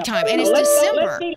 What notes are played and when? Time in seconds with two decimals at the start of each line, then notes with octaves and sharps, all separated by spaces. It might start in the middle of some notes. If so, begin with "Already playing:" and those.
0.14 E5
0.24 A4
0.34 E4
0.44 D5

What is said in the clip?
time, and so it's let's go- December. let's be